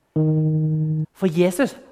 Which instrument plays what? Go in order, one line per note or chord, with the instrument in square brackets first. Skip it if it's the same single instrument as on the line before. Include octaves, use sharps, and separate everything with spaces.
[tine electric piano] D#3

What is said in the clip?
For Jesus